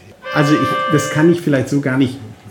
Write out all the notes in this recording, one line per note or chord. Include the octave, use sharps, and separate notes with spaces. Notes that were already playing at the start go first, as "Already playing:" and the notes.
C5 D5